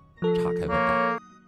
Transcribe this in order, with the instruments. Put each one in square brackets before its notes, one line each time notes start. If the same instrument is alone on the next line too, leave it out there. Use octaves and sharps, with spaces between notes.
[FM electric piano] F3 A4
[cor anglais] A#3 [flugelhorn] C#5